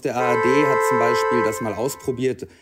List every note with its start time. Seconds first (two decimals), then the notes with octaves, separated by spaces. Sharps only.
0.19 A4 C5 B5